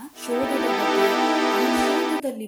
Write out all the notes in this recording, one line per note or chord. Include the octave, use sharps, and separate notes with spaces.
B3 D#4 E4 G4 A4